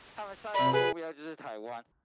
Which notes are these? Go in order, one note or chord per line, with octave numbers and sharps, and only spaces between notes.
C3 D5 B5
G#4 B4